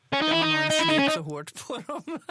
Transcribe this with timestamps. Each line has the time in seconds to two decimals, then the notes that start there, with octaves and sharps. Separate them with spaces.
0.13 C#4
0.21 D#4
0.31 E4
0.42 D#4
0.70 D#4
0.79 E4
0.88 D#4
0.98 C#4
1.08 D#4